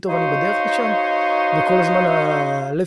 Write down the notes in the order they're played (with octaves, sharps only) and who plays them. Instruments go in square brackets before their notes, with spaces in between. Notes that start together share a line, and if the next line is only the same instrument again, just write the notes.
[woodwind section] D#4 F#4 C5 C#5 F5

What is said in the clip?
טוב אני בדרך לשם, וכל הזמן הלב